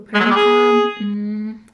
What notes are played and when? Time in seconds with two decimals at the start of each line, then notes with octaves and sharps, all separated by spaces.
0.15 G#3
0.20 F#3
0.25 G#3
0.31 G3
0.36 G#4